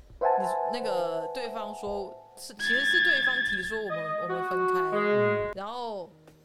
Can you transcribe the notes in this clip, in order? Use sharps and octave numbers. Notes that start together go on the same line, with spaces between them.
B4 C5 E5 F#5 G#5 A5
G#6 A6
D#5
F#4
G#3